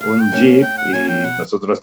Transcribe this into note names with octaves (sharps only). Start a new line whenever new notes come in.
A2 F5
G5
F#3 A#3 C#4
A2 G5
F#5
F#3 A#3 C#4 G#5
G5
B2 F#5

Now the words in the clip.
un Jeep y nosotros